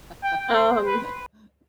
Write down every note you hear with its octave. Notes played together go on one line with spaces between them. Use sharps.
G5
C5
B4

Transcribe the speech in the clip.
Um,